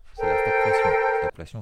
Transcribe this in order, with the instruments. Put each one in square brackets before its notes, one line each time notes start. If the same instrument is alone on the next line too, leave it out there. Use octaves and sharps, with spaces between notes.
[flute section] A4 A#4 C5 G5